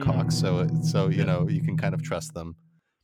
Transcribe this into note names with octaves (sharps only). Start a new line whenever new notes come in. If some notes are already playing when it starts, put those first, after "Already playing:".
A#2 D#3 E3 B3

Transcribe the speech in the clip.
Coq, so so you Yep. know you can kind of trust them.